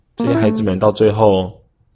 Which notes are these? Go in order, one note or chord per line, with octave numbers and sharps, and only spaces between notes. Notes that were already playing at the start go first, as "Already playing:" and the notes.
A#3
C#4
E4
A3